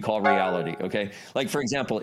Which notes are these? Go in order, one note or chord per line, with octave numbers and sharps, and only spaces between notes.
G#4 C#5 F5 F#5